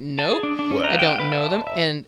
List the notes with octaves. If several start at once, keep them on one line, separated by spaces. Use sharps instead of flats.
A5
G#4
D4
D4
C#4
A#5
G5
B4
A5
E5